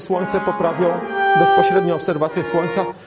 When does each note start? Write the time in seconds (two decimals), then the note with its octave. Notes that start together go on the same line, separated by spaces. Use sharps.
0.11 G#3 C#4
0.60 A3 A#3 C4 G4 G#4 A#4
1.04 G4 G5
2.29 C#4 F4 A#4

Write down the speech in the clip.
Słońca poprawią, bezpośrednio obserwacje Słońca